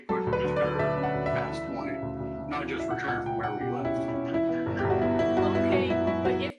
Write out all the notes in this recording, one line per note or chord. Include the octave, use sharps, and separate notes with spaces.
F#3 A4
D2
B4
D3
D5
D3
D2 E5
C#4
F#5
D2
E5
D2
E3
C#3
C#3
D2
D2
C#3
E3
E3
E5
C#2 F#5
C#2 F#5
F#5
C#2 G5
C#2 F#5
B2 G4
C#4
E4
C#4
E4
C#4
E3 E4
B3
G1
G4
G1
F#4
B3 E4
G1 E4
G2 F#4
B3 E4
F#2 F#4
F#3 E4
F#3 E4
F#3 F#4